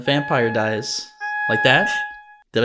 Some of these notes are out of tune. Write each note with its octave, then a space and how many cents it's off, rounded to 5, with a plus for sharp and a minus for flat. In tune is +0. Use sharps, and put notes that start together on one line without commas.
G#5 +30
G#5 +15